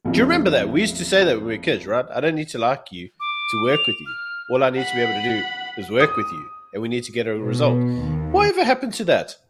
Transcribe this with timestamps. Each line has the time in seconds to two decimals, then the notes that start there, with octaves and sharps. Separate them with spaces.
0.05 A#1 F2 C#3 E4 E5
3.20 D6
3.73 F7
4.06 F6
4.76 F#5 B5
6.00 D#6
7.38 B2
7.99 D#2